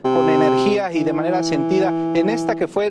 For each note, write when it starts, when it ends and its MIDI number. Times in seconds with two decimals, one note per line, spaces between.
0.05 0.80 48
0.95 2.71 52